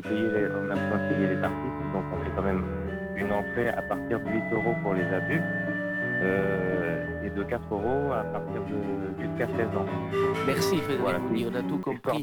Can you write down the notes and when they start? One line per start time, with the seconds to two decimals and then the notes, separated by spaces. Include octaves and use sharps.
0.04 G2 B4
0.39 D3
0.74 G2 C#5
1.10 D3
1.45 D2
1.80 D2
2.15 E1 C#5
2.38 A4
2.50 F#3
2.62 B4
2.86 G3 D5
3.20 C#2
3.55 C#2
3.91 C#3
4.25 B1 E5
4.61 E3
4.96 A2 D5
5.31 B1
5.67 D4
6.02 B2
6.37 E2
6.72 D4
7.07 E1
7.41 E1
7.78 E1 B4
8.12 E2
8.47 G2 G4
8.65 C#4
8.82 G3 C#4
8.99 D4
9.17 E3 D4
9.35 E4
9.47 G4
9.53 G2 F#4
9.71 G4
9.87 A1 F#4
10.10 G4
10.23 A1
10.34 A4
10.57 A1 G4
10.75 A4
10.93 G3
11.11 E4
11.28 F#3
11.51 C#4
11.64 F#3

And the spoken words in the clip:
payer les, on a besoin de payer les artistes, donc on fait quand même une entrée à partir de 8 euros pour les adultes. euh, et de 4 euros à partir de jusqu'à 16 ans. Merci Frédéric Mouni, on a tout compris.